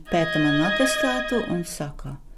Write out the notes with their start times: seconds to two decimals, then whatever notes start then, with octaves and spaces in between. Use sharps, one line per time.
0.12 D#5 G#6